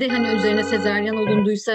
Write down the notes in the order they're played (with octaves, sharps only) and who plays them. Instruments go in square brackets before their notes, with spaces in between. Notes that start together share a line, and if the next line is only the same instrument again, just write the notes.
[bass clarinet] F#2 [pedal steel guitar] G#4 [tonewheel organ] B4 F#6
[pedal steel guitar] B4
[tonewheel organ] C#3 F#3 C5